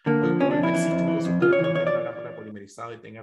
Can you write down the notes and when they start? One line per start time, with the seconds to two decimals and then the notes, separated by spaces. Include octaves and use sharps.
0.06 D3 A#3
0.23 F3
0.40 F2 C#4
0.51 D4
0.57 F2
0.63 E4
0.74 E3
0.91 F2
1.08 E3
1.25 F2
1.41 C#3 F4
1.53 C#5
1.59 E3
1.64 C#5
1.75 E2 C#5
1.87 D5